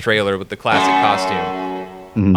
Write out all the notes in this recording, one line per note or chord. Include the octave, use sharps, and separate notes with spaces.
F#2 A3